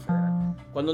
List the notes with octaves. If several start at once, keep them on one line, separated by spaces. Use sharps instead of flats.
F3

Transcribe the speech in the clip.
federal. Cuando